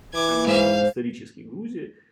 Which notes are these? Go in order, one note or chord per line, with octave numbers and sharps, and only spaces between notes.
E3 D6 G#6
G#2 C5 F5